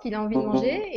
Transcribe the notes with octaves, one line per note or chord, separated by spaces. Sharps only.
C3
C3